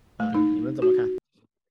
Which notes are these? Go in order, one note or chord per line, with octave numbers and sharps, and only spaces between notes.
A3
D#4
F#4